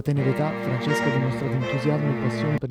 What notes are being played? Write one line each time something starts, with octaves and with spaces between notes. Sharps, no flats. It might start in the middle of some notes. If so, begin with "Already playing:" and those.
A#2 G3 A#3
A#4
A#2 A3 C5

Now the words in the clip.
tenera età, Francesca ha dimostrato entusiasmo e passione per